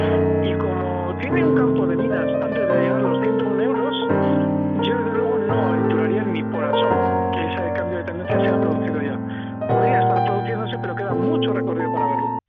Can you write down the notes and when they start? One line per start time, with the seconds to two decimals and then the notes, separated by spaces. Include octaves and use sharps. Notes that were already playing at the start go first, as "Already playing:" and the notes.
Already playing: F#2 D#3 A3 D#5
0.12 D#5
1.29 C3 D#3 A3 C4
1.99 C5
2.11 D#5
2.17 D5
2.34 D#5
2.52 D5
2.70 C3 G3 C4 C5
3.05 A#4
3.22 A4
3.39 A4
3.74 A#4
4.02 A#4
4.09 G2 D#3 G3 C4 C5
4.79 A#4
5.14 A4
5.49 A2 A3 C4 A#4
5.78 G4
5.84 A4
6.54 D5
6.63 C5
6.73 A#4
6.82 C5
6.90 F#2 F#3 A#3
7.59 D5
8.25 D5
8.29 A2 G3 C4 D#5
9.61 D#5
9.69 A#2 G3 A#3 F#5
9.93 F#5
10.16 G5
11.10 A#2 A3 C4
11.80 A5
11.97 A#5
12.15 A5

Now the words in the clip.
Y como tiene un campo de minas antes de llegar a los 101 euros, yo desde luego no aventuraría ni por asomo que ese cambio de tendencia se ha producido ya. Podría estar produciéndose, pero queda mucho recorrido para verlo.